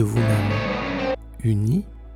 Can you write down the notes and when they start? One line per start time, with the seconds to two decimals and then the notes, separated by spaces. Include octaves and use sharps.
0.16 C2
0.29 D2
0.51 D#4 C#5
0.66 G2 B2
0.82 F#2
0.98 C4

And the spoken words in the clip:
vous-même, unie